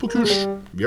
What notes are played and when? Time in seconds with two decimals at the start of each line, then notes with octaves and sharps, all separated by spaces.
0.08 A#4
0.15 A#3
0.23 G#3
0.30 G3